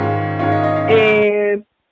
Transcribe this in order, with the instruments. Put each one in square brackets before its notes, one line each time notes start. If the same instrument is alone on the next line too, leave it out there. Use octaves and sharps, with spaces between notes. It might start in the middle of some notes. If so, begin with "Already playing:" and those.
Already playing: [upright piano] G#2 D#3 G#3 C#4 F4
G#2 D#3 G#3 C#4 F4
D#5
D#5
F5
C#3 F#3 C#4 F#5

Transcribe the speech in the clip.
Eh,